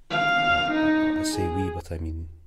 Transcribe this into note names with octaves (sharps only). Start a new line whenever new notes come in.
F5
D#4
G#4